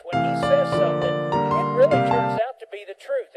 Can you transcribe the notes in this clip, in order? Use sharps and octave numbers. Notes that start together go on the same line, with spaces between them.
C3 E3 A3 F5
D5
D3 F3 A#3 D5
D5
D3 G3 A#3 A#5
C6
C3 G3 A#3 F5
A5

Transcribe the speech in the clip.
When he says something, it really turns out to be the truth.